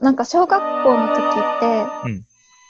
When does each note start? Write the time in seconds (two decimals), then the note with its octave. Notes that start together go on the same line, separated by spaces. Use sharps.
0.51 B3 D4 D5 D#5 A5 A#5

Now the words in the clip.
なんか小学校の時って、うん